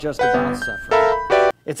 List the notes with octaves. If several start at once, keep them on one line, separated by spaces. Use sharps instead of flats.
B4 F#5 G6
G1 B3
G6
A4 A#4 E5 F5 A#5 B5
B5
F#4 G4 B4 D5 E5 G5